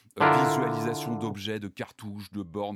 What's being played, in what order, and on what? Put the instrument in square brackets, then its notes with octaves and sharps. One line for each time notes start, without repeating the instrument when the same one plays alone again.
[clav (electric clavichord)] D3 D4 E4 F4 A#4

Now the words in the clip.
euh, visualisation d'objets, de cartouches, de bornes.